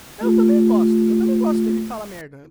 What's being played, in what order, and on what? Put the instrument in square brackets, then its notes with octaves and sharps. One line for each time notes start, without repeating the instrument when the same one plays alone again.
[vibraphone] A3 F4 G4